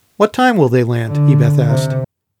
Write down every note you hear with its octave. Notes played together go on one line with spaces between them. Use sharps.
D3
C3